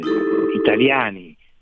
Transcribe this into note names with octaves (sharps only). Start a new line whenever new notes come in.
D#4 E4 G4 A4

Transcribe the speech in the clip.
italiani